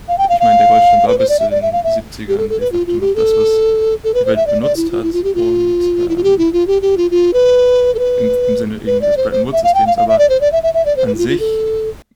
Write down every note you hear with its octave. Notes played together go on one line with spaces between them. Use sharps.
F5
G5
F5
F5
B4
C5
D5
E5
D5
E5
F5
E5
G4
A4
A4
B4
F4
F4
G4
A4
A4
B4
C5
E5
D5
D5
E4
F4
E4
F4
G4
F4
E4
F4
G4
E4
F4
G4
G4
F4
F4
B4
A4
B4
B4
D5
C5
C5
E5
F5
G5
F5
F5
E5
D5
C5
D5
E5
E5
E5
D5
C5
B4
E4
F4
F4
A4